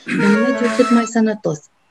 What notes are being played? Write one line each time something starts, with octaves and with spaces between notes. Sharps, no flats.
A#4
C#5
A3
E6